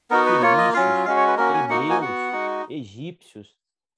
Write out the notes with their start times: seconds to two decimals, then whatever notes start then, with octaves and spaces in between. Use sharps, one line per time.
0.10 B3 D#4 F#4 A#4
0.26 B4
0.42 A#3 F4 C#5
0.58 D#5
0.74 F#3 C#4 F4 F5
1.05 G#3 C#4 F#4 F5
1.17 C#5
1.27 B4
1.37 A#3 C#4 F#4 A#4
1.54 G#5
1.69 A#3 D#4 F#4 F#5
1.80 F#5
1.90 G#5
2.01 B3 F#4 F#5
2.33 G#3 D#4 F#4